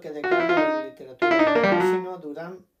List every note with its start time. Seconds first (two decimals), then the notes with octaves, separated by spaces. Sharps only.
0.24 F#4
0.31 F4
0.40 E4
0.49 F4
0.57 D#4
1.22 F4
1.31 E4
1.39 D#4
1.47 D4
1.55 A#3
1.63 G3
1.72 F3
1.80 F#3